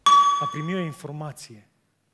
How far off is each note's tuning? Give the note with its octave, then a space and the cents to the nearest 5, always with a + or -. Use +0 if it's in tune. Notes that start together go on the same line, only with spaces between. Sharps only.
C#6 +45